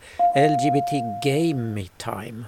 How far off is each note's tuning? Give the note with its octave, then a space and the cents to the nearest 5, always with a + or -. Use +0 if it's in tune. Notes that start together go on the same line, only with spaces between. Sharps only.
F5 +5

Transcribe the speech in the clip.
LGBT Game Time.